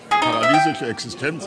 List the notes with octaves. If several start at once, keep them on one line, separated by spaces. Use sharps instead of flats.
G#4
D#4
D#5
E5
G5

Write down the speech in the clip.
paradiesische Existenz.